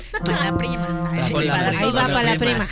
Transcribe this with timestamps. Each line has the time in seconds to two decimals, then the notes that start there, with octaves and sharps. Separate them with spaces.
0.20 E3 F3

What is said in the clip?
Ok. Para la prima. Para la prima. Ahí va para la prima.